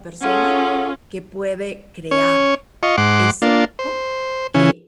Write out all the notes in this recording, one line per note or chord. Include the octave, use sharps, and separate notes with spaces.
C#4 F4 G#4 A4 F#5
C#4 C#5
F4 D#5 C#6
G#2 F#5 C6 D6
A#3 D4 F4
C5
C#3 E3 C#4